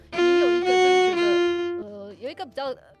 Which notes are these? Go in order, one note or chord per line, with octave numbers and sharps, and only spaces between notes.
F4
F#4
F4